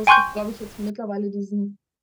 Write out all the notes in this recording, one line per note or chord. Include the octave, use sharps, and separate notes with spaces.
G5 G#5 C6 C#6 F#6 G6